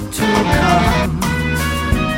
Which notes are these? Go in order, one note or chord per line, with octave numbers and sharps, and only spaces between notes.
C2 A4
F3 D4
F4 F5
A3 A#3
B4 D#5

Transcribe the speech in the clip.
to come.